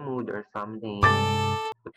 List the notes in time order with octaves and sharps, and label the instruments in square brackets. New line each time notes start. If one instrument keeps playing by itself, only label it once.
[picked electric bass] G2 C3 G#3 [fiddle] A4 [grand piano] D6 A6